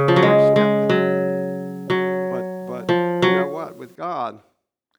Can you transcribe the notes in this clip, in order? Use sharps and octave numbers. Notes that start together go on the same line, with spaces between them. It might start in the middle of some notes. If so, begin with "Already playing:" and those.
Already playing: C#3
F3
F#3
G#3
G#3
F#3
F#3
F3
F#3